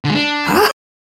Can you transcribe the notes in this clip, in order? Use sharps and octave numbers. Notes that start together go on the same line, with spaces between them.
D3
G#3
D4